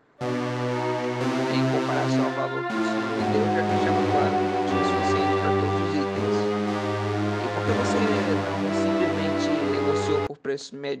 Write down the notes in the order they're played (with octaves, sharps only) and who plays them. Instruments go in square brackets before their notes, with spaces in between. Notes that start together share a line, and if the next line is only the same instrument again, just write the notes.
[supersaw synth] B2 [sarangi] D4
[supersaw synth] B2 [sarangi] D#4
[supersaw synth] C3 [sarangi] E4
[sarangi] F4
[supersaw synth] A2
[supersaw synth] G#2 [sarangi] F#4
[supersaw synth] G2 [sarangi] F#4
[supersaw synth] F#2 [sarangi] G4
[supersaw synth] G2
[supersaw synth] G2 [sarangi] G4
[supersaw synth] G#2 [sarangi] G#4
[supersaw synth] G#2 [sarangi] G4
[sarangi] F4
[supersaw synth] G2
G2
[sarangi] E4
[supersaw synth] G2 [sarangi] E4
[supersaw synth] G2 [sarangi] G#4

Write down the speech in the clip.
Em comparação ao valor que o senhor me deu, já deixava claro que não tinha o suficiente para todos os itens. E por que você não simplesmente negociou por preços